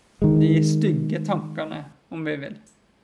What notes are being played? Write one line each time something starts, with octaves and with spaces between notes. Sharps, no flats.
D#3 G#3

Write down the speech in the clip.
De stygge tankene, om vi vil.